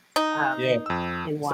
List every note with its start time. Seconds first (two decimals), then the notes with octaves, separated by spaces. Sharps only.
0.16 D#4
0.86 F2 E6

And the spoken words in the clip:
Um, Yeah. in one.